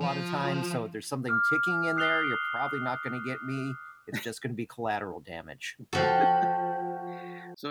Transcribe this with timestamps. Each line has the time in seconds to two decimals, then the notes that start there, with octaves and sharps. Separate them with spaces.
0.01 F3
1.29 D6 F6
1.96 D#6 F#6 C7 F7 G7
5.93 F3 F#4 A4 G5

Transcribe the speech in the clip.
lot of times. So if there's something ticking in there, you're probably not going to get me. It's just going to be collateral damage. So,